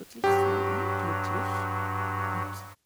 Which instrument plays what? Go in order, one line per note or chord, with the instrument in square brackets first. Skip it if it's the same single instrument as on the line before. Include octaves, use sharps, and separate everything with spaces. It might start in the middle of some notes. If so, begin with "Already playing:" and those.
[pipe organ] G2 F#3 [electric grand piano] G4